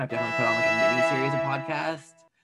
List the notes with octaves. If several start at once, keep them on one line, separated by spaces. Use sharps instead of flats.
E3 E5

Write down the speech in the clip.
I've definitely put on like a mini series of podcasts